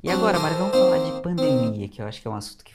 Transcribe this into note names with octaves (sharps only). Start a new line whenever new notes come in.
F#3 C4 D4 F#4 C#5
G4 A4 A#4 C5 E5 G#5
D#3 A#3 C4 C5
D#3 C4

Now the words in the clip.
E agora, Mari, vamos falar de pandemia, que eu acho que é um assunto que